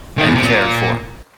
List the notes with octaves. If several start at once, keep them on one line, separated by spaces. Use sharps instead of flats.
D#3
E2
C3
A#2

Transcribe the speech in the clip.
and cared for.